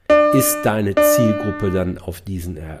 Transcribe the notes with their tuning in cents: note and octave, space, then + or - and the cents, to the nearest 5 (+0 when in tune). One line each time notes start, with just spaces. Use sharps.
D4 +25
D4 +20